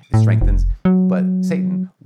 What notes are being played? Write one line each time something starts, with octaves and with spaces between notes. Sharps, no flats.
A2
F1
F#3